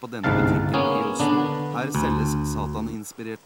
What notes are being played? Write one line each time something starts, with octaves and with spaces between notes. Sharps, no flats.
G1 C2 G#2 F5 A5
A#3 B3 C#4 G#4
D3 B3 D4
D2